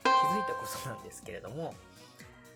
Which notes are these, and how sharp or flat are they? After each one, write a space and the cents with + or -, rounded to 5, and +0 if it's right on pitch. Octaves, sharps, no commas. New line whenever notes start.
C5 +0 G5 +0